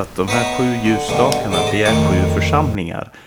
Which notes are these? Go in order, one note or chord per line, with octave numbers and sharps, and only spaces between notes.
B3 D#4 B4 C#5 E5
D3
G2 B2 D3 G3
G#2 D3 A5 C6 D6
D#5
F2 A2 D#3 G3 C#5 D6